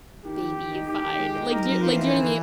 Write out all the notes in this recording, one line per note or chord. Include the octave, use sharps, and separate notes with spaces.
D#3 G4
D#3
D#3
D#4
D#3 G4
D#3
G#3
D#4
D#4 A#4
C4
F3 C5
D#4
D3